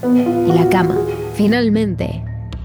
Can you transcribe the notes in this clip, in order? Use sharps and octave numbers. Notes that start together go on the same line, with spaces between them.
B3
F4
F#4
G#4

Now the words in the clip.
Y la cama, finalmente,